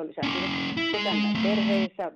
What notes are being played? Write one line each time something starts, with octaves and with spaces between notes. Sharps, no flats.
A#3 C#4
E4
G#4 D#5
G#3
A3 C4